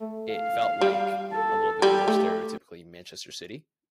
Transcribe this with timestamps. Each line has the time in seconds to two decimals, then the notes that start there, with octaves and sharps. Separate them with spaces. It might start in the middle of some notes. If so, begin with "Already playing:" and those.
Already playing: A3
0.31 F5
0.81 G3
1.32 A4
1.82 G3 G4
2.08 A3